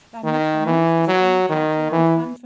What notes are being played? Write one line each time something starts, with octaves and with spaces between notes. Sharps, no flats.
D#3
E3
F#3
D#3
E3